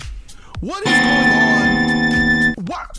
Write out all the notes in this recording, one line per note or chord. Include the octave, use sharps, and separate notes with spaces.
D#2 B3 C4 A6